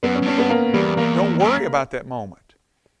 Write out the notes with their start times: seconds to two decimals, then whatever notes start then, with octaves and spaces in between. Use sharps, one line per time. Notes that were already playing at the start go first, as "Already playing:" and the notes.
0.03 F#2 B3
0.15 C#4
0.22 F#2
0.26 G2 C#4
0.38 B3
0.50 A#3
0.74 E2 G3
0.97 E2 A#3
1.40 E2
1.44 F#2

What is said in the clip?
Don't worry about that moment.